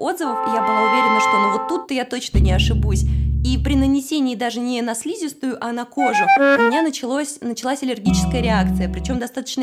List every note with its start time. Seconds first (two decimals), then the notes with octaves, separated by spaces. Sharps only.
0.24 C4 A4
0.65 C6
2.34 C#2 A2
5.98 F#5
6.12 G#5
6.26 G5
6.38 C#4
6.57 A#4
6.71 A5
8.06 C#2 E3 F#3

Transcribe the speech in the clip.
отзывов, и я была уверена, что ну вот тут-то я точно не ошибусь. И при нанесении даже не на слизистую, а на кожу у меня началось, началась аллергическая реакция, причем достаточно